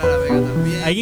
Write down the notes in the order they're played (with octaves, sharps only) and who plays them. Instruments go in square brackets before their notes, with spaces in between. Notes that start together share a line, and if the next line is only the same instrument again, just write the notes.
[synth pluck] E2 [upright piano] B4
[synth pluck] B2 B3 D4 G4
E3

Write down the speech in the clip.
a la Vega también. Ahí